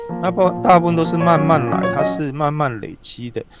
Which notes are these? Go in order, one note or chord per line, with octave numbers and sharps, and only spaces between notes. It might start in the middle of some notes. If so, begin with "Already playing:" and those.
Already playing: A#4
F3 A#3
A#2
F3 A#3
A#2
F3 A#3
A#2
F3 A#3
A#2 C#5
F#3 C#4
A#2
F#3 C#4
A#2 C#5
F#3 C#4 D#5